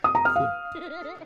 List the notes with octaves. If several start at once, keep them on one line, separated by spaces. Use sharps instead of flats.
D#6
A#5
F6
F5